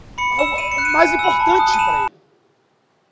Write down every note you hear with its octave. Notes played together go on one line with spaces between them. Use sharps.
B5 C#7
E6 E7
B5 D#7
C#7
F#6
D#7
G#5
B5 E6
A5
D#6 F#6
D#7
B5 E7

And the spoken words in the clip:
o mais importante para ele.